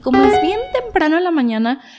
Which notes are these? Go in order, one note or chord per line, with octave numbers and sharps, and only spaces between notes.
G4
G#4
F#5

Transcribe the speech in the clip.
como es bien temprano en la mañana,